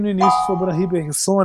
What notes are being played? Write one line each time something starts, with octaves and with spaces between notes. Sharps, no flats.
F5 F#5 G#5 B5 C#6 D#6